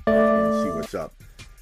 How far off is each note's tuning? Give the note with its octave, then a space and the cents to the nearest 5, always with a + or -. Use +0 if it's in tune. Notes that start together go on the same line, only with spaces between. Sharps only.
A3 +0 D5 +0